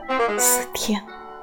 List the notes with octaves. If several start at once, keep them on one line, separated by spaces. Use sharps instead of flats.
C4
A#3
G#3
B3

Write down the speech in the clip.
四天